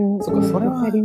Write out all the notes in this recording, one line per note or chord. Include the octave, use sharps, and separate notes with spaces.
G#4
A1 A4